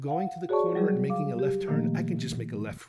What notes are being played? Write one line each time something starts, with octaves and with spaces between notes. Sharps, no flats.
F5 F#5
F#4 G#4 C#5 D5 A5 C#6
F#3 G3 G#4
F5 D6
G4
A#2 D#3 F3 A3 A#3